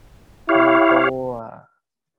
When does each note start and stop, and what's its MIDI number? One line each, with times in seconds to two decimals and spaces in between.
0.49 1.03 64
0.49 1.09 67
0.49 1.09 73
0.49 1.09 77